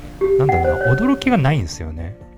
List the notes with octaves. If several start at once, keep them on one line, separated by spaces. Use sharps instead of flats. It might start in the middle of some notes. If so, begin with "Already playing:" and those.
G4
F#5
C5
C#5